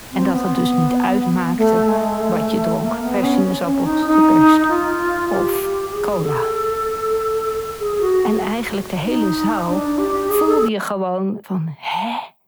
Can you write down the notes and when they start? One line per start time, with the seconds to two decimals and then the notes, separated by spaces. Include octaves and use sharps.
0.12 C4
0.33 B3
1.58 A3
1.89 G#3
2.20 A3
2.82 A#3
3.03 B3
3.24 C#4
3.65 C#4
3.86 D#4
4.06 D#4
4.69 F4
5.31 G4
5.89 G4
5.93 G#4
6.25 A4
7.80 G#4
8.01 F#4
9.05 D#4
9.67 D4
9.98 G4
10.29 G#4
10.48 A4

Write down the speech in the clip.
En dat het dus niet uitmaakte wat je dronk. Vers sinaasappels geperst of cola. En eigenlijk de hele zaal voelde je gewoon van, hè,